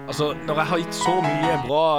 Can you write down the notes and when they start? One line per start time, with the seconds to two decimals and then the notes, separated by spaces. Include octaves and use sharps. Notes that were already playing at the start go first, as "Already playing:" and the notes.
Already playing: C#3
0.11 D#2
0.30 E3
0.48 G#3
0.68 E3
0.87 G#3
1.01 B5
1.06 E3 F#5 A#5
1.24 C#3 E5 G#5
1.43 D#2 F#5 A#5